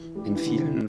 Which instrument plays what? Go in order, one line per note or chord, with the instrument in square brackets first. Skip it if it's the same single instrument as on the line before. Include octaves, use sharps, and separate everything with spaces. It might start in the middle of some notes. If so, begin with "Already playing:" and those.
Already playing: [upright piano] E3
[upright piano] G3 [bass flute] G4
[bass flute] E4
[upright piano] E3
[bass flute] D4
[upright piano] E3 [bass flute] E4
[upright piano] D3
C3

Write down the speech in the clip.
in vielen